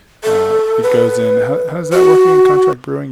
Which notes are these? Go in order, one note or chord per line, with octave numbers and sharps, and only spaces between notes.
A4
B4
F#4